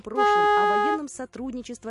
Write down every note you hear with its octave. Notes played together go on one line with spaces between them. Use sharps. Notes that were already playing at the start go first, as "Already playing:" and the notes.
G#4